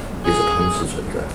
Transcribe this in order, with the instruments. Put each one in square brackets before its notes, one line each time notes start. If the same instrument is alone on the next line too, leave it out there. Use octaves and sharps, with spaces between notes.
[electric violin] G#4